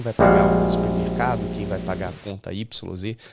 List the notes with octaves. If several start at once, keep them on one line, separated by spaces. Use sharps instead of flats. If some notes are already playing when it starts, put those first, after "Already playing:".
A#1 G3 G#3 F#4 F5